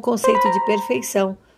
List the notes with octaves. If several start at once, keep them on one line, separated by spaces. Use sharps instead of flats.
C5
B5
A#5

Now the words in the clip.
conceito de perfeição,